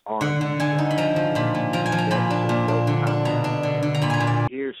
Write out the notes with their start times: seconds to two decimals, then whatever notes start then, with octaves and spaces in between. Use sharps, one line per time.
0.21 D3 F#5
0.41 D3
0.60 D3 G#5
0.78 D#4
0.91 B5
0.98 F3 A#5
1.16 F3
1.35 A#2 B5
1.55 A#2
1.73 F3 A#5
1.86 G#5
1.92 F3
1.98 A#5
2.11 A#2 B5
2.30 D4
2.49 A#2
2.68 D4
2.87 D3
3.07 D4
3.25 B2 A#5
3.44 D4
3.63 D3
3.83 D3
3.94 A#5
4.02 A#2 B5
4.10 G#5 A#5
4.20 A#2
4.27 D5